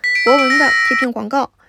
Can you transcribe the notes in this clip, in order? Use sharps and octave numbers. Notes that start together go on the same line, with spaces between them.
B6
D7
E6
D7
A#6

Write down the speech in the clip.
博文的贴片广告、